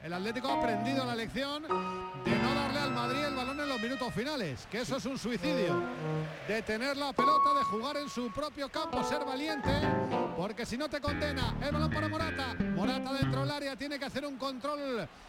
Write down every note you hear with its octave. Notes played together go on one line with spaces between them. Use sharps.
B2 D#6
B2 G#3 B3 C#4 D#4 F5
F#3 A#5 D#6
C#2 A#2 A4
E6
D#5
F3
F4
B3
D#3
C#6
E4
B3 A4
G#4 G#5
A1 F#2 A5
G#2 C3 F#3 C4 A5
F3 A#3 B3 D4
E2
D1
D#2
G#2
F2
G3
C4
C3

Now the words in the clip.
El Atlético ha aprendido la lección de no darle al Madrid el balón en los minutos finales, que eso es un suicidio. De tener la pelota, de jugar en su propio campo, ser valiente, porque si no te condena, el balón para Morata. Morata dentro del área tiene que hacer un control